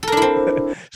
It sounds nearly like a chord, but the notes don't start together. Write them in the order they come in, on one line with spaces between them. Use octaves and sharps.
A4 A#4 D4 E4 C4